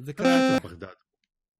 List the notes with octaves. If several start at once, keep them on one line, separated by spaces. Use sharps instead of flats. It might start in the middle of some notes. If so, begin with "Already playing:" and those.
C4